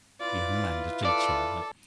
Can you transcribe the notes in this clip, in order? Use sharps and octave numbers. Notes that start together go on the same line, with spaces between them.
E4 F4 B4 D5
A4 D5